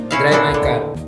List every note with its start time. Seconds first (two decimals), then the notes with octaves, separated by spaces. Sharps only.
0.11 C#4 E4 F5
0.31 A#2 C#3 C4 D4 E4 A4
0.54 D3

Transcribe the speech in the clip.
Drive My Car.